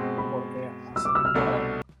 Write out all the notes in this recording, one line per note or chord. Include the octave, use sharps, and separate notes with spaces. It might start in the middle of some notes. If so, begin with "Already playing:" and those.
Already playing: B2 G#3 C4
B5
E6
D6
E6
F6
C2 B2 A3 D4